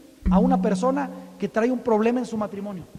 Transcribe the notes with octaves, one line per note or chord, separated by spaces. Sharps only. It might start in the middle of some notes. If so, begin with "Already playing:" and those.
F#3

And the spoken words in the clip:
a una persona que trae un problema en su matrimonio.